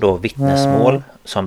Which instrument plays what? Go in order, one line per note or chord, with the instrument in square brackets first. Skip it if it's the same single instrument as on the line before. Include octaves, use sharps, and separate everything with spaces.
[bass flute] C#3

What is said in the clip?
då vittnesmål som